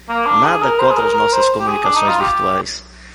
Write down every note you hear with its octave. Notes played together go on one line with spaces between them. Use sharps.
A#3
D4
G#4
A#4
C5
G#4
A#4
A#4
C5
G4
G#4
D4
D#4
F4
G4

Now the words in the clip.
Nada contra as nossas comunicações virtuais,